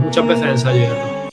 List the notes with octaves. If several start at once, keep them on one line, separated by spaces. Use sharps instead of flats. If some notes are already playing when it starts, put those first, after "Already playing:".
Already playing: E2 C3 E3 A3
A#3 A#4
D3 G3 C4 C#4 C#5